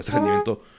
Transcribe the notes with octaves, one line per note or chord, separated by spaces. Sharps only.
D4
D#4
G#4